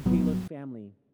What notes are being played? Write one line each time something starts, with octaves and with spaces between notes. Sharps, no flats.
G#1 F#3 B3